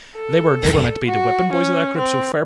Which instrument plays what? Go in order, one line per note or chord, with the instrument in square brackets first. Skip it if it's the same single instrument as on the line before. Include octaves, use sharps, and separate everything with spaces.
[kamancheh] A4
F#4
C#4
C4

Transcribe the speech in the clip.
They were they were meant to be the whipping boys of that group, so fair